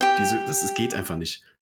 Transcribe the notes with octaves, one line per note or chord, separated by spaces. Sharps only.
G4 G5